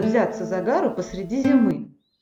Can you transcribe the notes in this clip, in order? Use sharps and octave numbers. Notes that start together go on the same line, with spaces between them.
A3
C4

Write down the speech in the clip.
взяться загару посреди зимы?